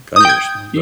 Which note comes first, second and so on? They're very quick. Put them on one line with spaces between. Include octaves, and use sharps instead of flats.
D#6 G6 G5 G#6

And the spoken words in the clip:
Конечно. Да.